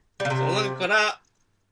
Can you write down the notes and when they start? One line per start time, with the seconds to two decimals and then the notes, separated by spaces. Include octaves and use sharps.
0.20 G3
0.25 C#3
0.30 C3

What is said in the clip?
その中から、